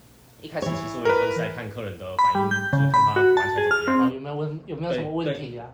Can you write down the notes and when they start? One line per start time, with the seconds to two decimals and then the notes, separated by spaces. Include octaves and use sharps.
0.62 E3 C#5
1.05 A#4 B4
2.19 B5
2.35 G3
2.51 G6
2.73 C#3
2.94 B5
3.16 F#4
3.37 A5
3.58 G#4
3.71 F6
3.88 C4